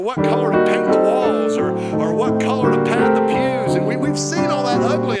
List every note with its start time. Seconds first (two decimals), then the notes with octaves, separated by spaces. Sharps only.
0.16 D#3 G3 D4 A4
0.51 G3 A#3 D#4 F#4
0.87 G3 C4 D#4 A4
1.22 A3 D4 A4
1.57 A2 F#3 C4
1.91 D#3 A3 D#4 A4
2.26 A2 A3 C4 D#4
2.61 D3 G3 A#3 F#4
2.96 A3 C4 G4 A#4
3.31 C3 G3 C4
3.66 D3 F#3 C4 D#4 G4
4.01 D3 G3 D4
4.36 C3 G3 D4
4.72 A#2 G3 C4 F#4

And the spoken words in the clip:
what color to paint the walls or, or what color to pad the pews. And we, we've seen all that ugly